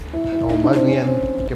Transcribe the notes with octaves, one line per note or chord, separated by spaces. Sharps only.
E4
E4
D#4
D4
C4
C#4
C4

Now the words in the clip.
o más bien que